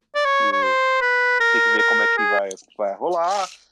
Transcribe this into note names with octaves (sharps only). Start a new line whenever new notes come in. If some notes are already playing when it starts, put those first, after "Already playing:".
D5
C#5
C#5
C5
B4
A#4
A#4
G#4